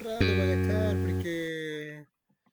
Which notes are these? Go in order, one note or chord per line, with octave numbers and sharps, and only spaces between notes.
F#2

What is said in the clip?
rato para cachar porque